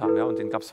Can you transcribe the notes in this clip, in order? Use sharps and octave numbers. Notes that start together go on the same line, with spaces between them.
E4 A4 B4